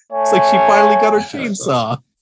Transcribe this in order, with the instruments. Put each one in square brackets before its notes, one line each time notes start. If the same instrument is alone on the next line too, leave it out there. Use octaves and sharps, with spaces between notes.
[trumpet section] A3 C#5 G#5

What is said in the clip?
It's like she finally got her chainsaw.